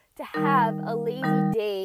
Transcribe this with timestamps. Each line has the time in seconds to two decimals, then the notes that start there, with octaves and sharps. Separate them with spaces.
0.34 D#3 G3 D#4 A#4
1.23 D#3 G3 D#4 A#4